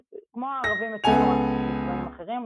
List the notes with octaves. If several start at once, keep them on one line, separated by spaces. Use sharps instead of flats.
A#6
C#2 B3 A4 F#5 G#5 F7